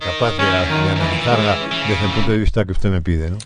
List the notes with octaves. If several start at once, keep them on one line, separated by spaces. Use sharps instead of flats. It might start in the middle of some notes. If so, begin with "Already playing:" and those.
Already playing: D#3
D#3 C#4
E3
F#2
D#3
F#2
G#2 E3
A#2
E3
D#3
G#3
E3
C#4
E3
C#3
E3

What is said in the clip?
capaz de, de, analizarla desde el punto de vista que usted me pide, ¿no?